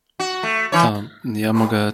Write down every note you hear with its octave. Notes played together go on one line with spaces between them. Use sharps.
F#4
A3
E3 C#5